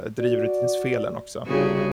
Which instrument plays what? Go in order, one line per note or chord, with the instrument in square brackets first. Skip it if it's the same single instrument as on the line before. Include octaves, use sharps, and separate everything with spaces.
[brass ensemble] F#4 D5
[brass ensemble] G1 [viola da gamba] C#3 F#4 G#4